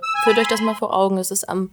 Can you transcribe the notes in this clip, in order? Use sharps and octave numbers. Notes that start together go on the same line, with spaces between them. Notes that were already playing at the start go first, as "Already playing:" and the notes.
E6
G#5
B5
C6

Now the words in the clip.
führt euch das mal vor Augen, es ist am.